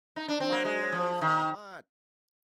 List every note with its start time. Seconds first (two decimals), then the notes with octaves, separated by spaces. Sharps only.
0.16 D#4
0.28 D4
0.40 C4
0.52 A#3
0.65 G#3
0.92 F3
1.21 D#3